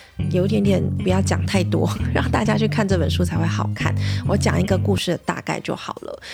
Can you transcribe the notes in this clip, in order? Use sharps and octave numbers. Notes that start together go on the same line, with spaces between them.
G2 D3 F#3
F#2 C#3
G#3
F#2 D3 G3
G#2
G#3
E2 B2 A3
G2 D3
F2 D3
G#2
G2 D3 B3
F2 C#3
A3
G2 D3 A#3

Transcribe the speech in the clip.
有一点点不要讲太多， 让大家去看这本书才会好看。我讲一个故事的大概就好了。